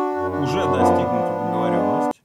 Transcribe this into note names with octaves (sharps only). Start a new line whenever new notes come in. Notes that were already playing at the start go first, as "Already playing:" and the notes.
Already playing: D4 F#4
F#2
D4 F#4
F#2
F3 B3 D4
F3
F3
G#3